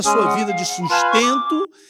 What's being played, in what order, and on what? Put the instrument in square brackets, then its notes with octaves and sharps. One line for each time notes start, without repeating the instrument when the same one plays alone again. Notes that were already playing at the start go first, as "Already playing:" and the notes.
[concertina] G#3 C#4 G#4 [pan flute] G#5
[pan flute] F#5
F5
F#5
B5
[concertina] F4 B4 F5 G#5 [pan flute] A5
[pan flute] B5
C#6
D6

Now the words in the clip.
a sua vida de sustento